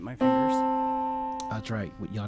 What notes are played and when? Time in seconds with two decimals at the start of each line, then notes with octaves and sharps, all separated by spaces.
0.21 C4 A5